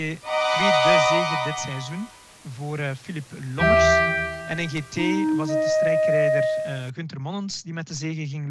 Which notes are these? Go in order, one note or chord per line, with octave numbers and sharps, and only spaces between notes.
D#5 F#5 A#5 B5 D6
D#2 E3 G4 E5
D#4
D#5